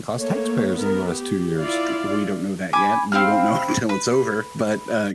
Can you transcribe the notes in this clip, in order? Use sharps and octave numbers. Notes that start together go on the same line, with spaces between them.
A3 A#3 C#5
B3 A#4
G4
E4 F4 D5 F5
G#5 B5 D6
C4 F5 B5 F6
B4 B5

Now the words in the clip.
cost taxpayers in the last two years? We don't know that yet. We won't know until it's over. But uh,